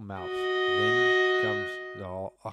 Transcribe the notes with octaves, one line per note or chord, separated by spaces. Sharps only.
F#4 D#5